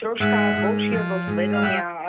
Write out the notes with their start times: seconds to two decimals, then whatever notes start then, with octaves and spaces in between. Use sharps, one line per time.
0.20 G#2 E5 F#5
0.56 G#2
0.92 F3
1.27 G#2
1.53 F5
1.63 G3 E5 F#5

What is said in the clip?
troška vošiel do svedomia,